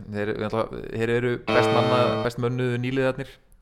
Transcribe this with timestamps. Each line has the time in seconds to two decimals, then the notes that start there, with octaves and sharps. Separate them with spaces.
1.48 A2 A3 D#5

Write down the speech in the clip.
Þeir, þeir eru best manna, best mönnuðu nýliðarnir